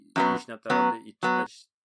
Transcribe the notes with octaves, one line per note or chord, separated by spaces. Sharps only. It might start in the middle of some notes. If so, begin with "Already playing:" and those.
F#2 F#3 B3
F#2 F#3 B3
F#3 B3